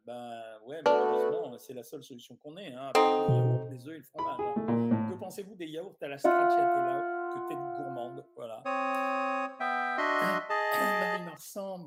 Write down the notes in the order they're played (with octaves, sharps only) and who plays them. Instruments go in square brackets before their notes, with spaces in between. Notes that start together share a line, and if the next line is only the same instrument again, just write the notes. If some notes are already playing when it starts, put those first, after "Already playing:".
[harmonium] A3 B3 F#4 [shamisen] D4 [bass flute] A4 [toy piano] B4
[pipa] F#3 C4 D#4 [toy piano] A4
[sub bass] B2
[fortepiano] B5
G#4
A3
A#2
A2
[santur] F4 E5 F#5
[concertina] C4 C#5 D#6
B3 E5 G5
D4 F#4 D#5 E5 C6
G#4 D#5 A5